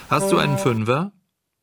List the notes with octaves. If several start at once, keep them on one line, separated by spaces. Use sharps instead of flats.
G3